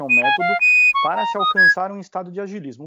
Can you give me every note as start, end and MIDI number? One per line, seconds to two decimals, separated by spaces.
0.10 0.22 99
0.23 0.36 80
0.39 0.59 77
0.61 0.91 99
0.94 1.07 85
1.15 1.33 82
1.39 1.51 87
1.57 1.71 92